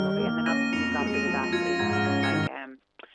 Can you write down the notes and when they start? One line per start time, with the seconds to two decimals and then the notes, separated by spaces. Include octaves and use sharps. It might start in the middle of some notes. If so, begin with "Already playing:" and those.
Already playing: D#3 D#4 F6
0.19 A#3
0.46 C#4 A#6 D#7
0.72 F2 C#7 F7
1.00 G#3 D#7
1.07 C#7
1.14 A#6 D#7
1.27 F3
1.44 A#6
1.52 F4 G#6 C#7
1.66 A#6
1.79 G#2 G#6
1.93 F6
2.06 C#4 A#6
2.23 G#6 C#7
2.32 D#3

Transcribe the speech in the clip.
lovely Mm. and then obviously you've got a bit of that in things like um